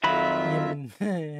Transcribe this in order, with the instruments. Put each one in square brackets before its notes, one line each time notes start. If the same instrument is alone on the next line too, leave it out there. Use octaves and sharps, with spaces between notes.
[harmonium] F2 F4 E5 [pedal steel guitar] D#3 F#3 B5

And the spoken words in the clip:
Jamen,